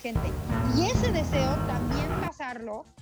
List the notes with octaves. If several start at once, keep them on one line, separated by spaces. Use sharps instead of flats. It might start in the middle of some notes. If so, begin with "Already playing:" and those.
D2
B1 A2 A#3
E2 G#3
G1 D#2 D#3
D#1 A#1 G2
F#1 D2